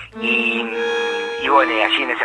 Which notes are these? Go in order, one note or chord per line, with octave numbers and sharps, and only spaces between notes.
A3 A#3
A#4 G#5
E4 D5